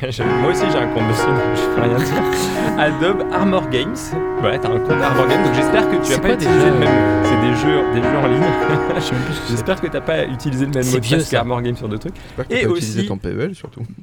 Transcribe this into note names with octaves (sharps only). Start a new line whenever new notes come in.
C#2 F#4
C#3 G#4
F#4
D#4 G#4
G#4 C#5
G#4
F#4 A#4
D#4 G#4
F#4
F#2 C#3 F#4
G#4
F#4
D#4 G#4
D#4
F#4
F#2 C#3 D#4
F#4
F#4
F#4
C#2 C#3 A#4
C#5
F#4 A#4
D#4 G#4
D#4
F#4
D#2 D#3 F#4
D#4 G#4
G#4 C#5
F#4
C#2 C#3 D#4
F#4
D#4 G#4
F#4 A#4